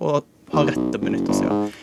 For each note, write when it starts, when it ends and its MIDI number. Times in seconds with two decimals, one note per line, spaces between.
0.53 0.70 39
0.76 0.91 35
1.01 1.24 30
1.28 1.47 31
1.50 1.65 44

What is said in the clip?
og har rett til å benytte seg av.